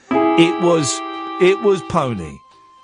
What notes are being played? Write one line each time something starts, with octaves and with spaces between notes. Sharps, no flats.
E4 G4 G#4